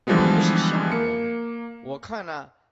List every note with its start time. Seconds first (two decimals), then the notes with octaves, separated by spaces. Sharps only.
0.07 D3 E3 F3 G3 G#3 B3
0.92 A#3 C#7